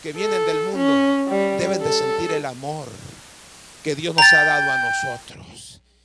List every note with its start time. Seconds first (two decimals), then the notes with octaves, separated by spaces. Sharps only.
0.18 A4
0.77 C#4
1.29 G3
1.82 A4
4.18 G5 A#5 A6